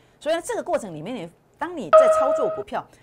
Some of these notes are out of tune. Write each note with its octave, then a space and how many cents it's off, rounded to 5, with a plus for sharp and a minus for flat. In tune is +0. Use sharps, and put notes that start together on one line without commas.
D#5 +40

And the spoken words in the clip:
所以呢，这个过程里面，你当你在操作股票，